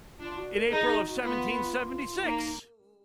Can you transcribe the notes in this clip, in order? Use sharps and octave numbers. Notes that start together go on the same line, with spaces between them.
D4 F4
F#4
A#4
D#4 G#4
G#4
F#4
F#4
B3 F4
A#3 D#4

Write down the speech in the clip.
in April of 1776